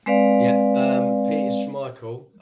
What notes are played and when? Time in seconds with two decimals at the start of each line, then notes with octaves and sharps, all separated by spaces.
0.06 G#3 C4 B4 D5 F5